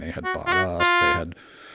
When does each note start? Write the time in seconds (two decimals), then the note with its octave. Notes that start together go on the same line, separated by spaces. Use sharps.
0.24 F#4
0.47 F4
0.53 F#4
0.80 F4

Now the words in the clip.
they had bought us, they had